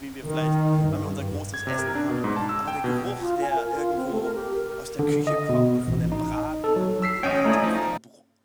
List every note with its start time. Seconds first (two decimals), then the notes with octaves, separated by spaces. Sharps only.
0.23 D#3
0.83 G2
1.54 G#6
1.67 C3
1.79 A#4
1.95 D4
2.09 B2
2.24 G#2
2.36 A5
2.49 E6
2.68 G5
2.84 B2
3.20 F4
3.41 G#5
3.56 A#4
3.75 F4
3.96 C4
4.11 A3
4.23 A#4
4.35 G4
4.54 A#4
4.99 D3
5.27 D#5
5.49 B2
5.87 A1
6.12 D#4
6.64 A4
6.76 F#3
7.02 E6 B6 C7
7.23 A1 C#4 C#5 D#5 G5
7.45 A3 E4 D5 D#5 G#5 A#5
7.63 F3 D#4 A#5